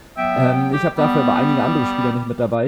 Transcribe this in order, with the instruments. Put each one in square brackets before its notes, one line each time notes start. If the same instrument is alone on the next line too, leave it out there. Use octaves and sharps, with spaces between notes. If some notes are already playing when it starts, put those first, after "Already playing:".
[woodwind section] F#3 B3 G5 [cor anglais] E5
[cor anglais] G4
[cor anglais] G3 [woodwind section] B3